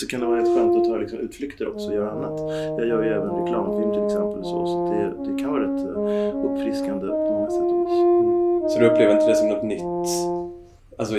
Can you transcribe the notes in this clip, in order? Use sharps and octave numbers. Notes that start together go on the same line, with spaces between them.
F4
G#3
D#3
D#3
F3
G#3
F3
C#4
G#3
C#4
D#4
F4
F4
F4
D#4
F3